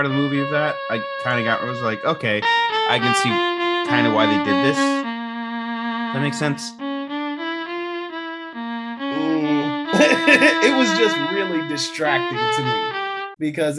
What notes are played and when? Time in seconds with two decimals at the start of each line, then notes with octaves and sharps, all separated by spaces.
0.09 D5
0.37 C#5
2.42 A#4
2.71 A4
3.00 G4
3.30 F4
3.59 F4
3.88 D4
4.17 D4
4.46 C#4
4.76 C#4
5.05 A#3
6.80 C#4
7.09 D4
7.39 E4
7.68 F4
8.11 E4
8.55 A#3
8.99 C#4
9.43 D4
9.87 E4
12.05 F4
12.35 A4
12.65 A4
12.93 G4